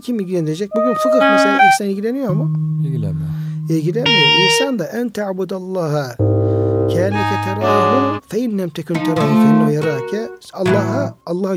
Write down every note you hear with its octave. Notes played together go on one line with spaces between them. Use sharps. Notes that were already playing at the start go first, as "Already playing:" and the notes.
D#5
C#4
G5
D#3
A#4
C2 G#2
D#4 G#5
F#3 G#3 D4
F3 D#4
F3 A3
F#4 A#4
A2 E3 F#3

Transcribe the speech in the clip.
kim ilgilenecek? Bugün fıkıh mesela ihsan ilgileniyor mu? İlgilenmiyor. İlgilenmiyor. İhsan da en te'budallaha keenneke terahu fe innem tekun terahu fe innehu yarake Allah'a Allah'a